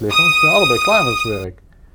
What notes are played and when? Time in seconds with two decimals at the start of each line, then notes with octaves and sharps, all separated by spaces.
0.11 D#6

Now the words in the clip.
liggen, want ze zijn allebei klaar met ons werk.